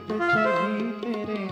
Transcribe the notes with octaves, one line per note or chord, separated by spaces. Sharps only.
F4
F5
E5
C5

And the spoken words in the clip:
पे चढ़ी तेरे